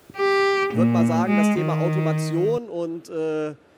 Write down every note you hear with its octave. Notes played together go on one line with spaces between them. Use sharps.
G4
A#2
G#3
D#3